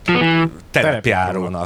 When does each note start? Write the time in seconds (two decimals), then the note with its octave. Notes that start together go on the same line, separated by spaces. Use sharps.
0.09 F3
0.15 B3
0.21 E3